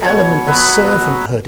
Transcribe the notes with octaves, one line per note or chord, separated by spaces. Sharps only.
B2 C#5
F#3 B3 B4
B2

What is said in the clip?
element of servanthood